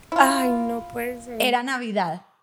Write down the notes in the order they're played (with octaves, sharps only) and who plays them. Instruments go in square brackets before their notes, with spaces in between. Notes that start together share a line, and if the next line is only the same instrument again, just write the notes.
[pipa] E4 F4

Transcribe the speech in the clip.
Ay, no puede ser. Era Navidad,